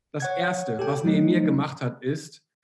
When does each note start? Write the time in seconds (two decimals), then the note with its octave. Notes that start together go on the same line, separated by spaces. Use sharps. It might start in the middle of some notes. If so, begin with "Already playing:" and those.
0.20 C#5 F#5 G#6
0.79 G4 A4 G5
1.05 F#3 A3 D#4